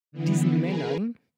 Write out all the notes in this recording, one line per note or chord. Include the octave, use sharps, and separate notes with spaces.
D3 E3 B3
G#4 A#4 B4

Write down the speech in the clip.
diesen Männern